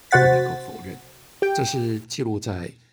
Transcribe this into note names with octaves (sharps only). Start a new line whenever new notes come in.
C3 F#4 C5 F#5 A6 B6
G4 G5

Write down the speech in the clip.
不能够否认。这是记录在